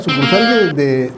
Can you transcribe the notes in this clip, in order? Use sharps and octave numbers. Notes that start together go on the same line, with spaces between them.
C4
A#3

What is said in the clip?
sucursal de, de-